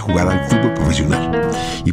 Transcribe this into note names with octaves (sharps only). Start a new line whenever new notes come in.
D#4
C#2
C#4
E3 C#4
C#2
E2 B3
A#3
E2
B3